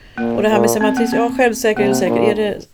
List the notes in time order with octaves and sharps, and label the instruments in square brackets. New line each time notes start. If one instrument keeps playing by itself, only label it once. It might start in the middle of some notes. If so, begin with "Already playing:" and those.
[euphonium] A#2 [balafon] A#3
[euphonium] A#2
[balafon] C4
A#3
C4
[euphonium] C3 [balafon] A#3
[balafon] A#3
[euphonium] A#2 [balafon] D4